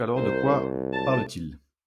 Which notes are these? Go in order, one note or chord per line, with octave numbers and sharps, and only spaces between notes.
C2 A#4 C5
F#3 A5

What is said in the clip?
Alors, de quoi parle-t-il?